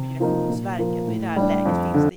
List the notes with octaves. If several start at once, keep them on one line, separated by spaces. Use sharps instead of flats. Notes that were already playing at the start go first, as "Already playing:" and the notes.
Already playing: C3
F3 A#3 D#4
A#2
F3 A#3
A2
G3 D4
F2
D3